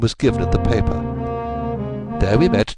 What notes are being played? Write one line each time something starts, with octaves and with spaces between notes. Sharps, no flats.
F2 C3 A#3
D2 C3
A#3
D2 C3
G#3
D#2 A#3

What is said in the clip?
was given in the paper. There we met